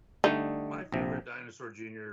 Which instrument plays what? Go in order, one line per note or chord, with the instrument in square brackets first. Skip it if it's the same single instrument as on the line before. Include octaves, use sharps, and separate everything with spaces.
[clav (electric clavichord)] D3 G3 A3 [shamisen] D#4
[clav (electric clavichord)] A#1 C3